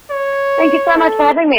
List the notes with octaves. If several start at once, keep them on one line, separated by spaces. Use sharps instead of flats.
C#5
A4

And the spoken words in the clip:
Thank you so much for having me.